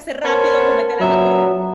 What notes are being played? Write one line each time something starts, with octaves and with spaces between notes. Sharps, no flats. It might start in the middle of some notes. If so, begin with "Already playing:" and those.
B3 C#4 A#4 C5 A5
A#2 C#3 F#3 B3 E5 A#5